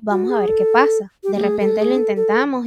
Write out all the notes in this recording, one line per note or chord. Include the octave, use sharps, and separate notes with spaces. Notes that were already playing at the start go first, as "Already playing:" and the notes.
F#4
G#4
A4
G4
G4
G#4
A4
G#4
A4
A4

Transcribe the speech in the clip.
vamos a ver qué pasa. De repente lo intentamos